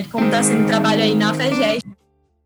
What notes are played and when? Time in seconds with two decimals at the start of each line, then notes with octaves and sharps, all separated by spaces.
0.18 G#2 D#3 C4
1.52 D4